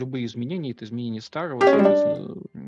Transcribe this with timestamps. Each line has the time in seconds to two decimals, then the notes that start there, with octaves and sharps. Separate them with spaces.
1.61 G4
1.67 C#4
1.73 G#3
1.79 G3
1.85 D4